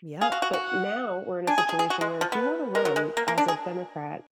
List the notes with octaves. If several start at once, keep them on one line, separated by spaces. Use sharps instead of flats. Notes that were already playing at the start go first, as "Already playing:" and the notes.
G#4 F5
F#4
F#4
F#4
F#5
D4 G#5
G#4
G#4
G#4
F#4
G#3
F3
B3 B4
G#3 A#4
F#3
G#3
A#3
A#3
D4
G#4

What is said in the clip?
Yeah. But now we're in a situation where if you want to run as a Democrat